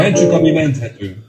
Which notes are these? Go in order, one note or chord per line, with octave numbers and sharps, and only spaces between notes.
D4 F4 A4 C5 D5